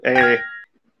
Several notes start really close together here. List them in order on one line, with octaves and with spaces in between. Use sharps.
G5 A#6 G#6 F6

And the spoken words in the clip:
Eh,